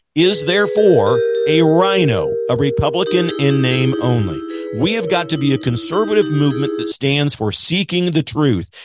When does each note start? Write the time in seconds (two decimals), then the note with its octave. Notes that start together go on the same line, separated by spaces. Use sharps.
0.20 G#4 B4
0.49 G#4 B4
0.77 G4 A#4
1.07 G4 A#4
1.34 G4 A#4
3.06 D#4 G4
3.28 E4 G#4
3.50 D#4 G4
3.71 E4 G#4
3.82 E4
3.93 D#4 G4
4.22 E4
4.50 G#4 B4
4.79 A#4 C#5
5.07 E4
5.36 D#4
5.64 E4
5.93 D#4 G4
6.22 D#4 G4
6.51 E4 G#4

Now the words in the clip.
is therefore a rhino, a Republican in name only. We have got to be a conservative movement that stands for seeking the truth.